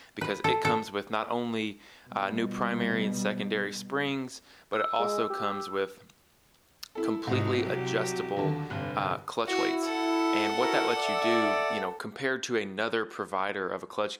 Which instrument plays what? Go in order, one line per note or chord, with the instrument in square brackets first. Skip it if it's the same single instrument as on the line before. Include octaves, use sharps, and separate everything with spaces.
[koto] B4
A4
A4
[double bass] B2 G3
[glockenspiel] E6
[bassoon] G#3
G4
[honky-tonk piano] E4 A4
[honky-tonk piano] C2 [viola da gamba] G#2 D#4
[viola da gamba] F#3 G4
[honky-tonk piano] D#2 D3 A5
[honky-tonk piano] F1 F#6 [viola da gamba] G2 D3
[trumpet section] E4 [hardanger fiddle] F#4
[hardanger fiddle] A4 F#5
[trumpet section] E4 F#4 A#4
D5 E5